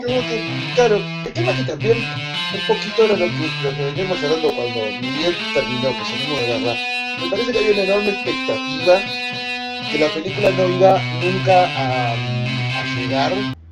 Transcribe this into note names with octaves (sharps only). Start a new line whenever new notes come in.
D3
E3
C3
D3
E3
B2
C3
C3
C3
D3
D3
F3
F3
F3
G#3
A3
A3
C3
D3
D3
C4
B3
C4
G#3
F3
G#3
A3
G#3
A3
B3
C4
B3
C4
B3
C4
C4
C4
B3
C4
B3
B3
B3
B3
A3
G#3
D3
B2
C3
B2
C3
B2
C3
D3
C3
C3
B2
C3
B2
C3
C3
C3
C3
C3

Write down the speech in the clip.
Yo creo que, claro, el tema es que también un poquito era lo que, lo que veníamos hablando cuando ni bien terminó, que salimos de verla. Me parece que había una enorme expectativa que la película no iba nunca a, mm, a llegar